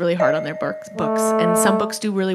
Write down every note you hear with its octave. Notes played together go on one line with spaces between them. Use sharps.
D5 D#5 A#6
A3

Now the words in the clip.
really hard on their books, books, and some books do really